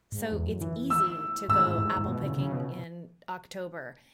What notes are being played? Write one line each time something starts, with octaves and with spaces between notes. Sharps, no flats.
G#2
E2
F#2
E3
E6
G#2 E6
G#2
G#2
B2
C#3
C#3
B2